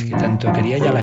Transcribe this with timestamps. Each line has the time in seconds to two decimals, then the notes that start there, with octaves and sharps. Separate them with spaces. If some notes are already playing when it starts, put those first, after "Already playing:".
Already playing: A#2
0.13 G#1 G2 F3
0.46 G#1 G2 F3
0.80 D#3 G#3 C#4 G4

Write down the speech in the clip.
que tanto quería y a la